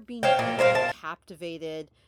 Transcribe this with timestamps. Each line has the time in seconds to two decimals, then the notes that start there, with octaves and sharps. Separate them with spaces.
0.23 C5 C#5 F5 G5
0.39 A#2
0.59 A#4 C5 C#5 F5
0.75 A5